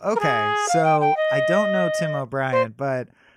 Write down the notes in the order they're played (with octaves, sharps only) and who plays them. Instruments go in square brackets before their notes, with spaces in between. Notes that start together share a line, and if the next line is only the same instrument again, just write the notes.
[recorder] A#4
G#4
F5
G5
G5
D#5
C5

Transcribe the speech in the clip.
Okay. So I don't know Tim O'Brien, but